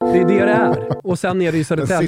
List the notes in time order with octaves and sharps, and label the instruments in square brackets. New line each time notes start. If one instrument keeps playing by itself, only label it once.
[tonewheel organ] B3 F4 A4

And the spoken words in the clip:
Det är det det är. Och sen är det ju Den Södertälje.